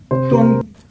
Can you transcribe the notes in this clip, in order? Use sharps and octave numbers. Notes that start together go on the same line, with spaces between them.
C3 C5
C3
A#4